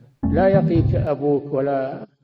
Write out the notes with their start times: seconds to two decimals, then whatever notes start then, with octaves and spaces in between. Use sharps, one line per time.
0.23 F1 G3 A3 C#4
0.38 B3
0.54 D#3 E3 G3 A#3
0.75 F#1 C#2 A2 C3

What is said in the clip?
لا يقيك أبوك ولا